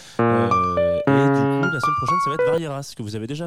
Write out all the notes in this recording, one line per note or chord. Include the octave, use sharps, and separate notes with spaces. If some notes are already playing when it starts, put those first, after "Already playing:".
A#2
D6
D5
C#3
F6
D6
C#6
B4